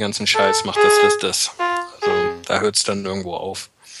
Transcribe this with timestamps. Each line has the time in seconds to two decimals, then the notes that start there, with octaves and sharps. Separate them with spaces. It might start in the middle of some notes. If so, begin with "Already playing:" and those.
0.35 A4
0.76 G#4
1.60 F4
2.03 G#4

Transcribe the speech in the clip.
ganzen Scheiß, mach das, das, das. Also mhm. da hört es dann irgendwo auf.